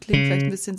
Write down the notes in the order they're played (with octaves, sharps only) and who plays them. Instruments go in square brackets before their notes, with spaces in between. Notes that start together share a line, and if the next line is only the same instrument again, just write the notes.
[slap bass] C#3